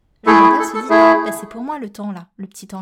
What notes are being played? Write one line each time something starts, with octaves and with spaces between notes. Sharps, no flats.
A3 E4 G#4 A4
G#4
A4
A4
A3 E4 G#4